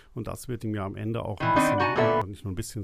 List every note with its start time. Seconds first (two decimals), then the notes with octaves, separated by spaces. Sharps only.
1.40 D#3 E3
1.56 D#3 B3 C4 D4 D#4
1.80 D#4 F#4 G#5 A5
1.96 A#2 D3 B3 A4 E5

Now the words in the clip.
Und das wird ihm ja am Ende auch ein bisschen, äh, nicht nur ein bisschen,